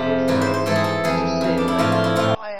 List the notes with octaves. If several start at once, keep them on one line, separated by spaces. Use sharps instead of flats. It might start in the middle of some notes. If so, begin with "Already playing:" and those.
Already playing: F2 C3 F3 G#4
G#2 E3 B4
C5
C5
G#2 E3 A4
G#4
A4
F2 E3 G#4
F2 E3
D4
E4
A2 F3 F4
F4
E4
A2 F3 F4